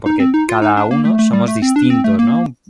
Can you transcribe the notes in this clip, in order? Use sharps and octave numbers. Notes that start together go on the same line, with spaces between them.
D#4
C4
D#4
F4
D#4
D4
A#3
A3
A3
G3
A3
C4
D4
C4
A3
A#3